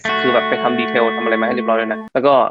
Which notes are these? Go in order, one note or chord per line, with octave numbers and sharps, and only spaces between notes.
A3 F#4